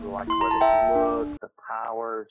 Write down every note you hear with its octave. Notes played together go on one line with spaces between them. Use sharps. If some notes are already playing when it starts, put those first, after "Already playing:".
Already playing: A#3
E4 C6
A#5
A5
A4 E5 G5
D4